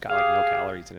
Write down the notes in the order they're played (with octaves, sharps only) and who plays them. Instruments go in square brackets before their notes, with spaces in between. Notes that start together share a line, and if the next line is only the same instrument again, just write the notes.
[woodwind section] G4 G#4 F5